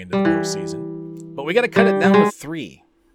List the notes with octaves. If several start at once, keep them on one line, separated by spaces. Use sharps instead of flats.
G3
E3
G3
G3
G#3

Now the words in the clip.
into the postseason. But we got to cut it down to three.